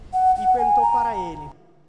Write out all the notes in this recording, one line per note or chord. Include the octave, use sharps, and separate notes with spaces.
F#5
F#5
G#5
A#5